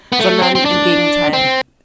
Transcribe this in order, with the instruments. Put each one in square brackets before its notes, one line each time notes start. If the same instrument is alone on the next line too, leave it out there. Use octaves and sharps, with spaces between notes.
[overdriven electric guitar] B3
A3
C4
C4
D4
C4